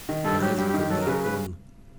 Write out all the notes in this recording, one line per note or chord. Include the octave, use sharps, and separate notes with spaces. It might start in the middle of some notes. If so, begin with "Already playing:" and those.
D#3
G2 A4
F#3 G4
G2 G4
G4
D#3
G4
F#3 A4
A#4
C#3 B4
A#4
B4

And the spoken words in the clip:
разве когда он